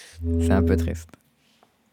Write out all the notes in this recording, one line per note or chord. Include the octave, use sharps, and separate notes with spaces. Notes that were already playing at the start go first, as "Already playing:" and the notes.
E2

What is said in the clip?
C'est un peu triste.